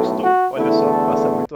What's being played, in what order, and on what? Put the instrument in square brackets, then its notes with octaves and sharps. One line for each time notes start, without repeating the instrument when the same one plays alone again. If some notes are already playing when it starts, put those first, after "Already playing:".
Already playing: [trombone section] B1 A2 A3
F#4
E2 D3 A3 E4
A4